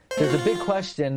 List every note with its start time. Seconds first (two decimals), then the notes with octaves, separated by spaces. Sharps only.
0.11 C5
0.17 A3
0.24 F#4
0.30 F4